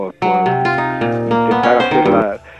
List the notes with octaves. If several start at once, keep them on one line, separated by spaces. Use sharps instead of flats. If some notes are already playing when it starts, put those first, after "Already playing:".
F#3
C3
F4
D#4
A#2
A#3
B3
C#4
C5
D#3
G2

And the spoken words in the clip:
por, intentar hacer la,